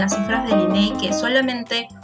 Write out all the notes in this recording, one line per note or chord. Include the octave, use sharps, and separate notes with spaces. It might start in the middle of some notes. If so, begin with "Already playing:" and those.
Already playing: E3
A3 E4
C4
A3 D#4
A3
C4
D#4